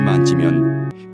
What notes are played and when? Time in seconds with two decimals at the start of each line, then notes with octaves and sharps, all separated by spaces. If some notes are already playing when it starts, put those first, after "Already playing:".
Already playing: C#3
0.09 F4
0.39 E4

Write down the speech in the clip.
만지면